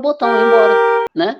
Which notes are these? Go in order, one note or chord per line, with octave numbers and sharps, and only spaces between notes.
G4 A#4